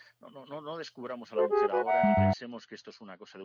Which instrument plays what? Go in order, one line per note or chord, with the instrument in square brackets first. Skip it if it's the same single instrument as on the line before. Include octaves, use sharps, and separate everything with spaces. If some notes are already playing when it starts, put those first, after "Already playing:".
[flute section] F#4 A4 C5
G4 G#4
F#4 B4 G#5
E5 F#5 A#5
[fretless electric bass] G#3
G2